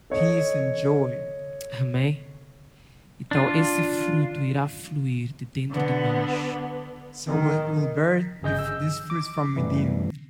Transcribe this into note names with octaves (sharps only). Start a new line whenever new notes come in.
A4 C#5 D#5
D4 F4
D3 B3
D#3
G1 C#3 G#4 D#5 G6
E6
D6
F#2 E3 G3 A3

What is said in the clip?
Peace and joy. Amém. Então esse fruto irá fluir de dentro de nós, So we'll, we'll bear the, f- these fruits from within,